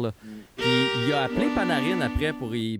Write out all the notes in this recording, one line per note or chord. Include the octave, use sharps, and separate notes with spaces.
G4 A#4
B3 D4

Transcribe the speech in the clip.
Là. Mm. Puis il a appelé Panarin après pour,